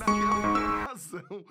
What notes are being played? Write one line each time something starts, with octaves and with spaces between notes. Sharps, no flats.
G#3 C#6
C#6
G#2
E6